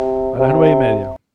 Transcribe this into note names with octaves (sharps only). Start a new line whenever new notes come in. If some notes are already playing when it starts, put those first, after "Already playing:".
Already playing: C3
C3